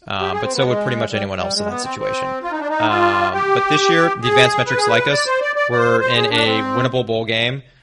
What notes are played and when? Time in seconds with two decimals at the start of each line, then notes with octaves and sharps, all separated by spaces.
0.20 G4
0.32 G#4
0.43 C4
0.54 B3
0.65 G#3
1.10 G3
1.37 G3
1.55 G#3
1.69 B3
1.84 C4
1.99 C4
2.43 F4
2.51 D#4
2.60 D4
2.69 D#4
2.89 F4
3.33 G4
4.22 G#4
4.67 B4
4.77 G#4
4.88 B4
5.11 D5
5.26 C5
5.41 D5
5.56 D5
5.72 D5
5.78 C5
6.00 C5
6.15 G#4
6.30 D4
6.45 C4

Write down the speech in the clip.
Um, but so would pretty much anyone else in that situation. Um, but this year, the advanced metrics like us. We're in a winnable bowl game.